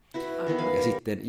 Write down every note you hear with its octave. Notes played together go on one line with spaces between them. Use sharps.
E4 F#4 B4
D#3 E3 B3 E4
F5 G#5 B5
G3 A#4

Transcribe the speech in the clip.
Aivan. Ja sitten